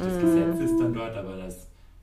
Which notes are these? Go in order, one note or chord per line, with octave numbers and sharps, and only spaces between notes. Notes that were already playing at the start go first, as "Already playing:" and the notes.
E4